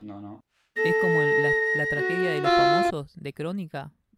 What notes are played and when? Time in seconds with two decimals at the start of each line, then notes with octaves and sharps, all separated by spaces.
0.76 A4 A#6
1.96 F#4
2.44 F4 E6